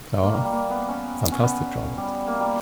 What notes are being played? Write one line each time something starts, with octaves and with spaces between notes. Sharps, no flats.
A#3
G3
G3
A#3
B3
C#4
C#4
B3
G3
A#3
G3